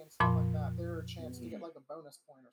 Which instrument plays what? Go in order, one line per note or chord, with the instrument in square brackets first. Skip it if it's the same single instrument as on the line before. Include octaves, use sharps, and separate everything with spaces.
[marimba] F2 A#2 F3 B5 C6